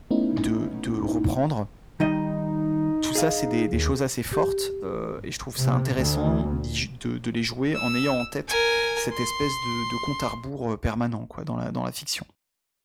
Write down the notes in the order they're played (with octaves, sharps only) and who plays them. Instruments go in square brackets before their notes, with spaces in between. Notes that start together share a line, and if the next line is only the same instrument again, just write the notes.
[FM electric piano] A3 B3 C#4 D#4 E4
[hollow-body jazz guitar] D#3 G3 D#5 [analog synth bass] D#4
[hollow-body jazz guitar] G#4 F5
[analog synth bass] D#2
[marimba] G4
[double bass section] C3
D2
[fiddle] E6
A#4 G#5
C6